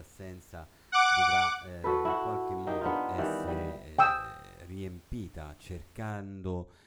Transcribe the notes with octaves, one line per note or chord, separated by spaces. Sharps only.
F#5 D6
F#4 A4 B4
E4 F#4 F#5
A#3 D#4 G4
B3 D4 D#4 F4
D#3 E3 G3 D5
G3
G5 D#6 E6